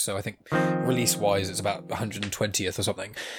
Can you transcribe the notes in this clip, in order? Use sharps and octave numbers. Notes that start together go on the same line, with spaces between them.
D#3 F3 C4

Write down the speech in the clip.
So I think release wise, it's about 120th or something.